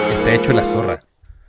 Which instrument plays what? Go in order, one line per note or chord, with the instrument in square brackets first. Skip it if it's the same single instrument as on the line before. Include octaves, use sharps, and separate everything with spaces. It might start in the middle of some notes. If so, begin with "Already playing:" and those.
Already playing: [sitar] G#2 [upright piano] F3 G#4
[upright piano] A#3
F4